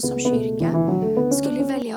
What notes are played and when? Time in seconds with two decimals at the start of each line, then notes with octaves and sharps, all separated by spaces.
0.03 C#2 B3
0.25 B3
0.32 B2 A3
0.60 D2 E3
0.74 E3
0.88 D3 F#3
1.02 A3
1.16 D2 B3
1.31 C#4
1.45 D3 D4
1.59 C#4